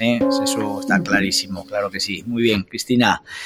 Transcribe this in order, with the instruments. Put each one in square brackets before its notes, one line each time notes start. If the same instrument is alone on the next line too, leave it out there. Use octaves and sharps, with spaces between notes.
[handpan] C#4 C5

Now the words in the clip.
¿eh? Eso está clarísimo, claro que sí. Muy bien, Cristina.